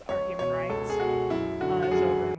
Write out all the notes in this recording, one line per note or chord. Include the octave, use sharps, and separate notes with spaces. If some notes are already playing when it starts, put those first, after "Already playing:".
C#2 C#5
B2 C#5
C#2 A4
G#4
B2 F#4
F#2 E4
D3 F#4
F#4
F#2 G#4